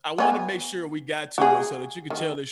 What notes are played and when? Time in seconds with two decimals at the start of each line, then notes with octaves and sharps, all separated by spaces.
0.18 B3 C#5 G#5
1.38 F#4 G#4
2.10 D#3